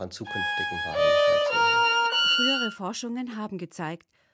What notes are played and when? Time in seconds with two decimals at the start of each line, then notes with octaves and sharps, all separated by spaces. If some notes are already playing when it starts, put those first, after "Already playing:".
0.29 G#5
0.94 D5 D#5
1.49 A#4 F6
2.13 F6 F#6